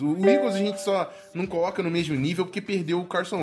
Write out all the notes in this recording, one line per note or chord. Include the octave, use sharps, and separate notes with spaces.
G4 D5